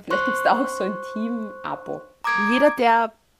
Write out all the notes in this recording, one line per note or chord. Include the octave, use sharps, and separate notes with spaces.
C5 C6 C#6 F#6
A#5 D6 D#6 G#6 D7